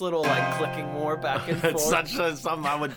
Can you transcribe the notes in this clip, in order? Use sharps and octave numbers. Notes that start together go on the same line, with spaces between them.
C3 F3 D#5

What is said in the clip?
little like clicking war back and forth. It's such a, something I would